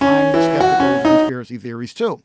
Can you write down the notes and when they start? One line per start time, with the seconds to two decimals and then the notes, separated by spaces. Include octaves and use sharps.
0.01 C#4
0.34 E3
0.60 F#4
0.80 C#4
1.05 D#4